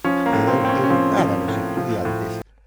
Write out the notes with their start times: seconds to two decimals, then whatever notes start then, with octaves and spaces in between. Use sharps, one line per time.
0.04 F3 C#4
0.26 A#3
0.33 A2
0.47 C4
0.61 A2 C4
0.69 C#4
0.84 C#4
0.90 F3 C4
1.19 F3
1.48 A2
1.77 F3
2.05 A2